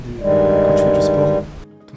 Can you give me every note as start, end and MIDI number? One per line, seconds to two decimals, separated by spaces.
0.19 1.38 43
0.19 1.38 51
0.19 1.38 55
0.19 1.38 56